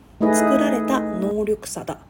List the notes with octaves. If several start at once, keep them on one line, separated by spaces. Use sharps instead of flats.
A3 D#4 E4 G#4 B4 D#5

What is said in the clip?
作られた能力差だ。